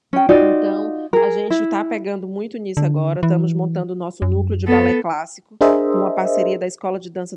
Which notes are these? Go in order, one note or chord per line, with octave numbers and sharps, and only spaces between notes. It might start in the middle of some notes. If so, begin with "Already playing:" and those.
C#4 G5
D#4 F4 F#4 D5
G#4 A#4
E4
D3
E3
F#2
B3 A4
D4 G#4 A#4 C5 D#5 E5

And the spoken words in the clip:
Então, a gente está pegando muito nisso agora. Estamos montando o nosso núcleo de balé clássico com a parceria da Escola de Dança